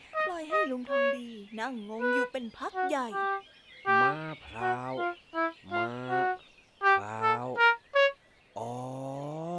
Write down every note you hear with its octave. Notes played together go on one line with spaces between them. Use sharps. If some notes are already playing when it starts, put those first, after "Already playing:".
D#5
D#5
C#5
B4
F#4
G4
G4
F#4
F4
E4
F4
F#4
G4
A4
A#4
C#5